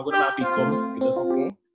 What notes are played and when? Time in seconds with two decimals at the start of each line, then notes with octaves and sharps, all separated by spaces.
0.11 G4
0.41 C4 F4
0.57 A3
0.72 C4
1.01 C4
1.16 F4
1.30 G4